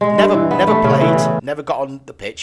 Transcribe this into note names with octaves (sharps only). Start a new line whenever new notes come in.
G#3
G2
E3
B3
A3
C#3
E3
C#3